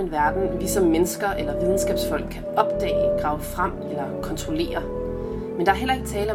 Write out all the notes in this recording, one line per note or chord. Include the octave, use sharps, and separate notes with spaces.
F#2 E3 A3 C#5
D5
A2 F#3 B3 D5
E2 B2 G#3 D5
F#2 D3 G#3 D5
C#5
E2 B2 G#3 B4
A4
B2 A3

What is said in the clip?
en verden, vi som mennesker eller videnskabsfolk kan opdage, grave frem eller kontrollere. Men der er heller ikke tale